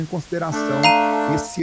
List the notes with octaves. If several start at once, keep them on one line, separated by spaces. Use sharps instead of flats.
A3 D4
F5 A#5 D#7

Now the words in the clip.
em consideração esse